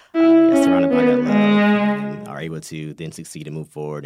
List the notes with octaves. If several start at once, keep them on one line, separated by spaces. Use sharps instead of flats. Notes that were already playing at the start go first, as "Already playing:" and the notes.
E4
C#4
B3
G#3